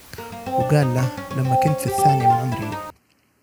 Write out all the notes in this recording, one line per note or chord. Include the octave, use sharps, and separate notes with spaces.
A#3
A#3
C4
D4
D#4
C#4
D4
C#4
C#4
C4
C#4
G4
G4
A4
G4
F4
E4
D4
D#4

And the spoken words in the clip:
وقال له لما كنت في الثانية من عمري